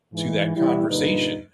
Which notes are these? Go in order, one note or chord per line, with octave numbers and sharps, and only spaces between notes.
G#2 E3
E3 G3 E4
G2 A#2 D3 D#4 B4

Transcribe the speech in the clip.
to that conversation.